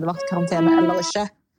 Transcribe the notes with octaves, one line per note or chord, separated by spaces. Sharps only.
C#5
E4